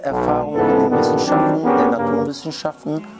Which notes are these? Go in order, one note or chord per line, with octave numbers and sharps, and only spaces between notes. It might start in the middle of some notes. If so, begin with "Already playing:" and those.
B1
C#2 G#2 E3 B3 A4
G2 A#2 D#3 G3 B3 A4
D#3 E3 F#3 G3 C4 D4
B3 C#4 D4 G4 G#4 A#4
G2 C#3 A#3